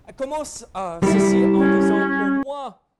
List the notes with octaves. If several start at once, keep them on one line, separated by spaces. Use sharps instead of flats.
G3 E4
C#4